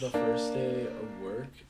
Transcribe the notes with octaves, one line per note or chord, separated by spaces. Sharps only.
A#3 D4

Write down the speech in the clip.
the first day of work,